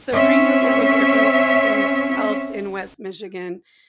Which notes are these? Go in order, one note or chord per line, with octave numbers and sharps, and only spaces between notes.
C4 C#4 C#5 E5